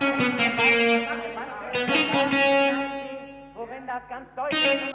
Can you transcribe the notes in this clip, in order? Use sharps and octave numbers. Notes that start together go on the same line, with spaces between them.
C#4
B3
A#3
A#3
B3
C#4
D#4
C#4
C#4
D#4
C#4